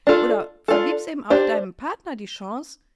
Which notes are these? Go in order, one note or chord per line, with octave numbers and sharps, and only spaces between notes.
D4 F4 A4
D4 F4 A4
D4 G4 C5